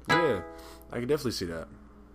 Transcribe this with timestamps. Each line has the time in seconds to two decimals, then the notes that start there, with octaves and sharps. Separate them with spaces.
0.10 E4 G#4 B4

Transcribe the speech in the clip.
Yeah, I can definitely see that.